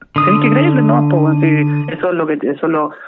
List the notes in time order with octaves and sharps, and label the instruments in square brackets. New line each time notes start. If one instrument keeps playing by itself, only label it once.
[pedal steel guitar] D3 D#6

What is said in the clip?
Tenéis que creerles, ¿no? Pues, weón, si eso es lo que, eso es lo,